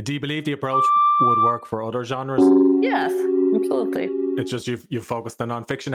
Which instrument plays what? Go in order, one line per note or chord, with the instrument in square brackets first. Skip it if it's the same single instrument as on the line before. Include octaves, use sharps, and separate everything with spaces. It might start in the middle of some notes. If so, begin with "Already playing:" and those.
[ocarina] D6
[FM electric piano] C#4 F#4 G4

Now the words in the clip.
Do you believe the approach would work for other genres? Yes, absolutely. It's just you've you focused on nonfiction.